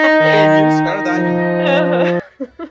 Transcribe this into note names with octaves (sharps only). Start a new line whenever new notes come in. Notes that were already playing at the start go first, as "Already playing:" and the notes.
Already playing: D#4
D#3
F3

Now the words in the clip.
The News Paradigm. Aham.